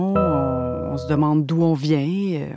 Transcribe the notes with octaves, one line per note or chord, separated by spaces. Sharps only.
E2 B4 D#5 E6